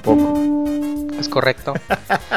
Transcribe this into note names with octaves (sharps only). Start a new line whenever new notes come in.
D4